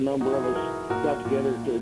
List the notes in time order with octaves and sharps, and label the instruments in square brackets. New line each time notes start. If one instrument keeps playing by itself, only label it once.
[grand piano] F#2 E3 D#4 F#4
E4 G#4
G#4 B4
F#2 E3 F#4 A#4
A#2 F#4 A#4
A#2
E3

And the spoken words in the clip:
number of us got together to